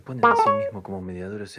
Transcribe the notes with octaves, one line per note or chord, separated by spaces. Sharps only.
A#3
A#4
A4
C#5